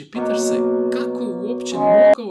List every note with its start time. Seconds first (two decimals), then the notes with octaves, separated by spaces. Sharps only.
0.15 B2 F#3 A#3
1.72 C#3 G#3 D#4